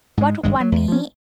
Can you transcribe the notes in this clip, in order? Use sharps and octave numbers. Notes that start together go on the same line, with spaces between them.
G#2 G#3
G#1 G2 G#3
F#3
E2
F3 C#4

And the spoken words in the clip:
ว่าทุกวันนี้